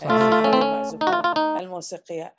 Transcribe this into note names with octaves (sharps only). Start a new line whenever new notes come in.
A3 F4
F4
F4
C#4
C4
C#4
D#4
F#4
F4
F4
D#4